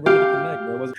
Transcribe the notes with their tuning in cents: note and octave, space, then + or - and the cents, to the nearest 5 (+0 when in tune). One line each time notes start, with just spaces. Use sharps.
G4 +0 F5 +0